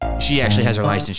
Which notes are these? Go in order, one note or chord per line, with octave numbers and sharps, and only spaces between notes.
A1 F5
G#2
D3 D5